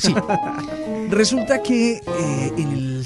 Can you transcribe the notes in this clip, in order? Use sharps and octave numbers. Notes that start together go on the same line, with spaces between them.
D#2
G#5
D4
D#4
A3
F2
E5
G#4
F3
A2
D#3
A2